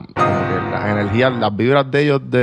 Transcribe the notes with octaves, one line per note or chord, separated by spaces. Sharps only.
G1 G#2 C3 F4 D#5 D#6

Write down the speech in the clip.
como que la energía, las vibras de ellos